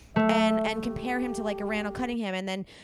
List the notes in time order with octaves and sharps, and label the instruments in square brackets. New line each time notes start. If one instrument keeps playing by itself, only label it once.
[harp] A3 [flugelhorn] E5
[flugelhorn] G4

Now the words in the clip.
and and compare him to like a Randall Cunningham and then